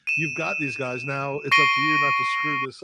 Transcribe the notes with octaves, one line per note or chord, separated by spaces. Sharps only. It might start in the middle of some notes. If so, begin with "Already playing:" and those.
D#7 E7
C#6 A#6 C7 D7 D#7 G7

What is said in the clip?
you've got these guys now. It's up to you not to screw this